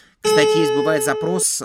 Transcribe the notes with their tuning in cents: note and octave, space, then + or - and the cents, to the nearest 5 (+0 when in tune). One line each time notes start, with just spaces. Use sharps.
A4 -40